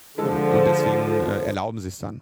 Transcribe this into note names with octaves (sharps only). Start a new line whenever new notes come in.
D3 F3 G#3 A4